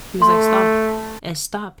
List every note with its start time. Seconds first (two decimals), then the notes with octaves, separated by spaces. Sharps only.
0.22 A3 C6 C#6